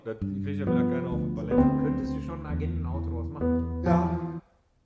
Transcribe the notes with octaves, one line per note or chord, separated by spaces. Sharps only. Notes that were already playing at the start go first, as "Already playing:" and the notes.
G2
F3 B3
D2
B3
D2 C4
D2
E2
E3
E2 B3
E3 F3